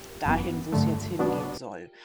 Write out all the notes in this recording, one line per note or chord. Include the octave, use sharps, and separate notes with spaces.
G1 F#2 E3 B3
G2 D3 A3
B2 F#3 B3 D4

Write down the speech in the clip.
dahin, wo es jetzt hingehen soll.